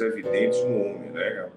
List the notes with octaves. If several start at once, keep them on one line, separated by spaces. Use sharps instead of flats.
B2 D#3 F#4 C5 D5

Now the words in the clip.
evidentes no homem, né?